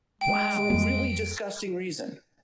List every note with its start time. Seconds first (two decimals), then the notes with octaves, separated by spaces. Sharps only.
0.21 G#3 G5 D7
0.70 F2 G3 A#3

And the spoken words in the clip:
Wow. for a really disgusting reason.